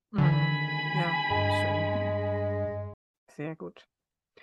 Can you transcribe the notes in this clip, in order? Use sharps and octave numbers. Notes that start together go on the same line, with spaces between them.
D3 D#3 G#5 B5
G2 G#3